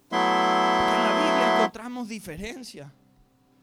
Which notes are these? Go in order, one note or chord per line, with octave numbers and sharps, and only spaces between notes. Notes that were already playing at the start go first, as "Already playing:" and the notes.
F#3 A3 B3 E4 E5 C6